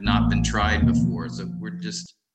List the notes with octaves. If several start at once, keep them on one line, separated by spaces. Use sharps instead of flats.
A1 A3 A#3
D#2
B2 D#3 A#3 B3
F3